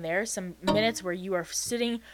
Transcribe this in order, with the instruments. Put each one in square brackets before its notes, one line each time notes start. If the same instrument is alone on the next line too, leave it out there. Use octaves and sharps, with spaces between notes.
[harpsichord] D4 D#4 C#5 D#5 A#5